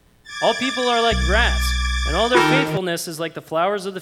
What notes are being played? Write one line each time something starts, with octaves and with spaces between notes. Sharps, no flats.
D6 G#6 A6
B1
D#3 F4 G4 A4 A#4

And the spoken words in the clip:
All people are like grass, and all their faithfulness is like the flowers of the